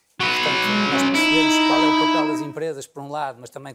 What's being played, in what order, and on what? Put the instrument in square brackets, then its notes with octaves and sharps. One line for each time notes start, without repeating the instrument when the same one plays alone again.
[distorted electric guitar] F#3 B4
[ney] G#3
C#4
[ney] D#4 [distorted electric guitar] E4